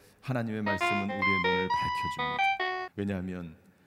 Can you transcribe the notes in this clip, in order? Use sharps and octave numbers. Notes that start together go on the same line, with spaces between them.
D#4
F4
C4
C6
A#4
B5
B3
G5
F#4